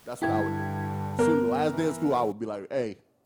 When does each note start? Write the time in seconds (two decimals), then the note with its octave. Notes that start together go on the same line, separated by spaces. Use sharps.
0.22 G2 D3 E4 G5 G#6
1.19 B3 A#4
1.71 E3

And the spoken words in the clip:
That's what I would do. Soon, the last day of school, I would be like, "Hey,